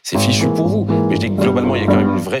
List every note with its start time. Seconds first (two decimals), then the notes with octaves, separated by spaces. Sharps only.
0.15 G#1
0.39 G#2 E3 A#3
0.65 G#1
0.89 G#2 E3 A#3
1.14 G1
1.38 G2 G3 B3
1.64 G1
1.88 G2 G3 B3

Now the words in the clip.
fichu pour vous, mais je dis que globalement, il y a quand même une vraie